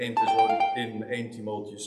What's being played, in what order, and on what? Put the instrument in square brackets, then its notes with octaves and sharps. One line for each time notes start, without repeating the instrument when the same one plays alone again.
[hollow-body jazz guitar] A5
G5
G5
F5
G5